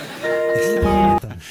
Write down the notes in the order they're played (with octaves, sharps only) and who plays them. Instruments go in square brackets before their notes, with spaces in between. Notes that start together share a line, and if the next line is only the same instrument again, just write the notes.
[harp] F4 A#4 [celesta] D#5 A#6
[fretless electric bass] E2 G3 [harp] C#5 G#5 D#6